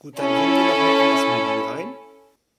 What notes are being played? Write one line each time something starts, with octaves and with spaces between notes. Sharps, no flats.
C#4 E4 A4